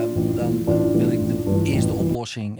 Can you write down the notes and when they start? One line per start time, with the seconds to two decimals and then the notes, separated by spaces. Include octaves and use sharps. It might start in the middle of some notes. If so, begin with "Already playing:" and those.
Already playing: D4 F4
0.16 A1
0.42 A2 E3
0.67 A1 D4 F4
0.94 A2 E3
1.21 A1
1.47 G2 E3
1.73 A1
2.00 E3